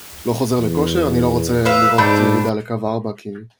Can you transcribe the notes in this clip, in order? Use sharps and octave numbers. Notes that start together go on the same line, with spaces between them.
E2
B4 E5 F5
G#2 A3 D4 G5 B5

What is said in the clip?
לא חוזר לכושר, אני לא רוצה לראות ירידה לקו 4, כי